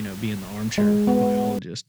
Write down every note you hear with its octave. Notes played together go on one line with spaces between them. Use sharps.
G#3
B3